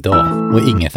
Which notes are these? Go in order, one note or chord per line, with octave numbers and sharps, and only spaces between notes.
E3 E6
A3
A2